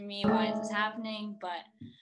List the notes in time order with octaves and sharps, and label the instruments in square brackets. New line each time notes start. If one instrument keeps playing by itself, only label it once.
[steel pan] G#3 A3